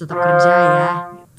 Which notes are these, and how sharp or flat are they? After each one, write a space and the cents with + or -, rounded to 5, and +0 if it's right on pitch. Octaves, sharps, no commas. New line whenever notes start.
F3 +5